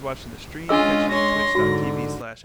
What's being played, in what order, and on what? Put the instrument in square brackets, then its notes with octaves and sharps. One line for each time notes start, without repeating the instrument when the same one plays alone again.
[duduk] G#3 [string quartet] C#4 F4 [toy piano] D4 G#4 E6 [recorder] D#5
[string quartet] C#5 C6 [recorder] A#6
[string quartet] G#2 [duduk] D3 [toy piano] F#4